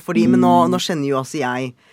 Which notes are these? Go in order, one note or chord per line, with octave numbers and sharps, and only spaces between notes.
A3
B2 B3